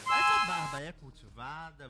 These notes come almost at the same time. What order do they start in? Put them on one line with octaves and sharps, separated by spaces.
C6 E6 G#5